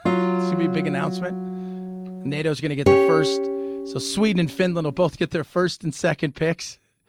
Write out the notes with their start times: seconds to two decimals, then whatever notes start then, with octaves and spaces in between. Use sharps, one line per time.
0.05 F#3 F4
2.86 C#4 G4 C#5